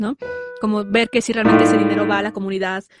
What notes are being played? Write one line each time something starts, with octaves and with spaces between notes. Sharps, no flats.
B4
A2 G3 A3 A#3 D#4 F4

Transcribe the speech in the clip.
¿no? Como ver que si realmente ese dinero va a la comunidad